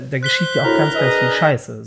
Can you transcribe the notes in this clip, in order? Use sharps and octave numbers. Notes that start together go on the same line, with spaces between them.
C5 F#6 B6 G7
D2 A2 A#4 A#5
D4 G#4 B4 D#5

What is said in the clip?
da geschieht ja auch ganz, ganz viel Scheiße,